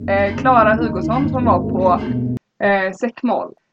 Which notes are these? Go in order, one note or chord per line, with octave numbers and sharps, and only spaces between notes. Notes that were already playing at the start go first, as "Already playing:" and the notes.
Already playing: F#1
G#3
C#3
D#2
D#4
D#3
G#2
G#1
A3
G#3
B2